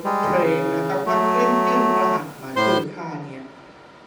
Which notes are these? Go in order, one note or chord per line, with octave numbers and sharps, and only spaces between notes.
G3 G#3
C#3
F#3 A3
A2 C5 C6